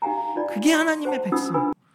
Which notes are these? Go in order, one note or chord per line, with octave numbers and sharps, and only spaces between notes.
D#4 G4 F5 F#5 G#5 A#5
D#4 F4 D5
C6 C#6
C5 F#5 A5
C#4 D#4 F4 F#5 D#6 E6
D4 B4 G#5 B5 E6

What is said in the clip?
그게 하나님의 백성,